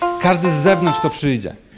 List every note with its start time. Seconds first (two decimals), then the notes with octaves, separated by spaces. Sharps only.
0.02 F4
0.23 C4
0.45 C4
0.66 F4
0.87 A4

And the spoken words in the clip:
Każdy z zewnątrz, kto przyjdzie.